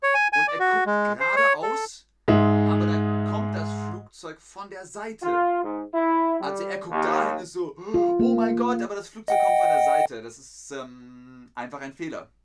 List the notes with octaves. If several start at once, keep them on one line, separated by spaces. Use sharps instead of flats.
C#5
G#5
G#5
D5
F#4
G#3
C5
C#5
A4
G#2 G#3 E5
F4
G#2
E4
G3
D#2
F4
A#3
D#5 F#5 G5